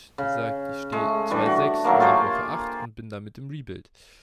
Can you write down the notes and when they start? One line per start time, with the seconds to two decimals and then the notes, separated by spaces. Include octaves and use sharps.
0.18 C#3
0.92 G#3 A3
1.30 E3 G3 D4
1.46 F#4
1.84 D#3 F#3 A3 A#3
2.00 F4 G4 G#4 C5